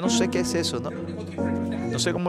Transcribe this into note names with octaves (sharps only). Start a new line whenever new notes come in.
G1 F#2 E3 A#3
B3
B3
G1 F#2 E3
G1 F#2 E3
G1 F#2 E3 A#3 C#4
A#1 A#2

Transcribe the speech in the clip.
no sé qué es eso, ¿no? No sé cómo